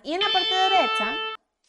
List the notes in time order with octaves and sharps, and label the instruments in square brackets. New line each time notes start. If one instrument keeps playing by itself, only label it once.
[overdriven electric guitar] A4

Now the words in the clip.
Y en la parte derecha,